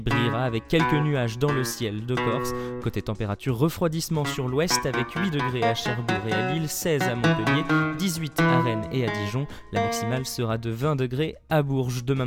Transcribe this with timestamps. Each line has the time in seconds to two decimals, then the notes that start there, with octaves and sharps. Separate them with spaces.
0.11 C#3
0.79 B2
1.48 A#2
2.17 B2
4.25 C#3
4.70 B2
4.94 A#2
5.16 A#2
5.39 B2
5.62 A#3
5.86 G#3
6.09 F#3
6.31 F#3
7.01 F#3
7.24 E3
7.47 C#3
7.69 D#3
8.38 E3
9.07 G#3
9.76 A#3